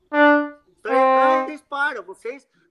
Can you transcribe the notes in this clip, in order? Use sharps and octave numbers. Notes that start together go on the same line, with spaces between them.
D4
C4